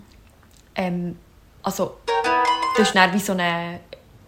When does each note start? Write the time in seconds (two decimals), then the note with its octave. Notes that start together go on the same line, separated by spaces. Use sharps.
2.08 A#4 C#5 G5
2.24 B3 E4
2.45 B5 C6
2.62 C6
2.75 B3 G5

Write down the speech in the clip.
Ähm, also, das ist dann wie so eine